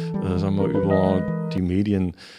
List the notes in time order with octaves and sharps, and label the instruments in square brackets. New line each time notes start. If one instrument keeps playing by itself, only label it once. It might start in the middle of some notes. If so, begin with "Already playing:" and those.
Already playing: [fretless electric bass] E3 [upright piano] A4
[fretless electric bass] G3
E3
[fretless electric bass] C#4 [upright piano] A#4
[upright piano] B4
[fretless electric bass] E3
[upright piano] D#5
[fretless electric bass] G#3
E3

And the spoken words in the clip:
äh, sagen wir, über die Medien